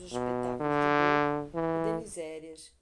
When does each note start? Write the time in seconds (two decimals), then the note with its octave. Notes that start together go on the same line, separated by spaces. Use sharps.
0.12 B2
0.60 D3
1.54 E3